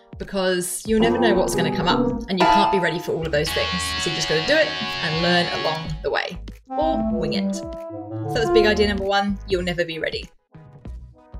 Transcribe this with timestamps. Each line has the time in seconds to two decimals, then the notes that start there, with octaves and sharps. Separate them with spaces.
1.00 F2 A#3 G5
1.52 B2 G3 G#4
1.89 C#3 A#3 B3
2.40 E4 G#4 F5 A5
3.48 C#4 F#4
6.70 C4
6.93 A3
7.11 C#2
7.32 G3
7.54 E4
7.92 G#2
8.10 A2
8.24 D3
8.45 F4
8.61 D#2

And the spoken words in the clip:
because you'll never know what's going to come up and you can't be ready for all of those things. So you've just got to do it and learn along the way or wing it. So that's big idea number one you'll never be ready.